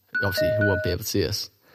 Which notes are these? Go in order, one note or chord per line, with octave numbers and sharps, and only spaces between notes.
F#6
D#5
F#6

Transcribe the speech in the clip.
obviously who won't be able to see us,